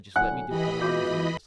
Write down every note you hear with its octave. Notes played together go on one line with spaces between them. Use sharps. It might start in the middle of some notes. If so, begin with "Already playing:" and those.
D3 F#3 F#5 G#5 F#6
E3 G4 D#5 B5
G#3 B3 F4 F#4 D6 G6